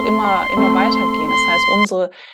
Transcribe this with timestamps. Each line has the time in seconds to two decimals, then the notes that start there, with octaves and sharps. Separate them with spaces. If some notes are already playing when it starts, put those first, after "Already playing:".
Already playing: A3 C4 C6
0.57 A3 C4
1.27 C6